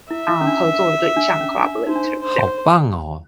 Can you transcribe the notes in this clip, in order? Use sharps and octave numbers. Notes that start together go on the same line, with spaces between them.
E4 E5
E4
C#4
D4
D4
C#4
D4
D#4 C5
D4
D#4
C5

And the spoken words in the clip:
啊，合作的对象 collaborator，好棒哦！